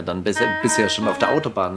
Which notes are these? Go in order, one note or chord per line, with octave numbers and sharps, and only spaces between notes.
D#4
E4
D#4
C#4
D#4